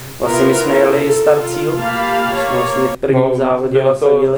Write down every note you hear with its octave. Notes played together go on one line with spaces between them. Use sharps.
B3 E4 F4 A#4 C5
A4
F4
A#3 G4 F5 A5 B5
A#3 C#5